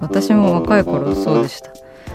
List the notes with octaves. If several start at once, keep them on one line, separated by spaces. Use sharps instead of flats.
G2
E2
F2
E2
E2
F2
G2
G2
A2
A#2